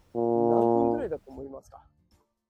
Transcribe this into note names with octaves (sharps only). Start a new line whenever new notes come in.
A#2